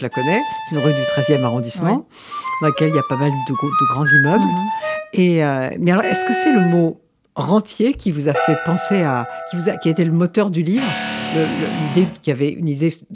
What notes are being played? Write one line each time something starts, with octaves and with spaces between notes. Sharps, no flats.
A5
D5
D6
C6
D#6
C#5
D6
A#5
A5
C#6
D#6
G#6
A5
D#5
F#4
B4 E5 F#5 G5 E6 F#6
D2 F#3